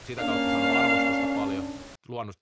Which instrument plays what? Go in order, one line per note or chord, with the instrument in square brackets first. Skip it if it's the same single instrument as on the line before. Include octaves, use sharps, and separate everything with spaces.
[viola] A#3 F5 [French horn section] C#4 D4